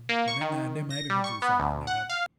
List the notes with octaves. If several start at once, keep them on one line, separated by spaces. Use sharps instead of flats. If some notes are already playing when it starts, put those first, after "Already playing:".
A#3
C#6
D#3
A#6
G3
C#6
B3
D2
F#5
F5